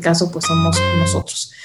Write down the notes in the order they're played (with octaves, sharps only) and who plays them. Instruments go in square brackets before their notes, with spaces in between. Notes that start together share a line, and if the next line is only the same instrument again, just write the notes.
[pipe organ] F#2 [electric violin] D#6
[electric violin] C5